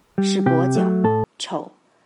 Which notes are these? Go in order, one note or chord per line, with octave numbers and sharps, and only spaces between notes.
G3
C3 G4
F#3 A3
A2 A4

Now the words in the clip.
是跛脚、丑，